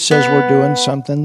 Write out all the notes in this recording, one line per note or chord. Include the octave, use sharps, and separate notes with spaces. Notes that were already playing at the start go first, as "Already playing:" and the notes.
B3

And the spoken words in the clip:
says we're doing something